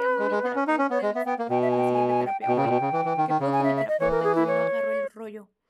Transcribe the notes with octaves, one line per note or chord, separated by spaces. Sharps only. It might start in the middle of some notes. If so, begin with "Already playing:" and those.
Already playing: B4
G#3
G#3
B3
C#4
D#4
C#4
B3 C#5
G#3 D#5
B3 E5
B3 G5
A#3
B2 G5
E5
G#5
G5
G#5
G#5
G5
G5
B2
C#3 G5
A#2
B2
C#3
E3
E3
D#3
D#3
C#3
G#5
E5
E5
D#5
E3 C#5
A#4
G#4
E4
C#5